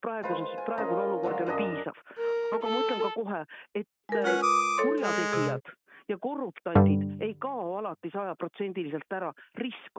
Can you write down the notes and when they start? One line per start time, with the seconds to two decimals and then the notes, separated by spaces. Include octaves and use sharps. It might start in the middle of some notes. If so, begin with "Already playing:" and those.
0.23 G#3 F4 B4 C5
0.58 G#5
0.78 C#4 F4 A#4 D#5
1.23 D3 F3 F#3 G#3
1.47 F#2 D4 G#4 D#5
2.19 A#4
2.63 A4
4.09 G#3 A#4
4.24 C#4 F4 B4 F#5
4.43 D6 D#6
4.78 A4 C#5 C6
5.00 G#3
5.32 C3 G#4
6.75 G2 D3 G3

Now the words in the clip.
praeguses, praegune olukord ei ole piisav. aga ma ütlen ka kohe, et äh, kurjategijad ja korruptandid ei kao alati sajaprotsendiliselt ära, risk